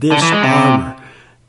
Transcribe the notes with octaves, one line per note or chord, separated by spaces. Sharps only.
D3
E3
G#3
C3